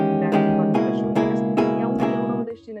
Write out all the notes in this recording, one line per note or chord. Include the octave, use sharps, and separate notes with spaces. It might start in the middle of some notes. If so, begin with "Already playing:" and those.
Already playing: E2 D#3 G#3 C#4 G4
E2 D#3 G#3 C#4 G4
C#2 B2 A#3 E4 G#4
C#2 B2 A#3 E4 G#4
C#2 B2 A#3 E4 G#4
C#2 B2 A#3 E4 G#4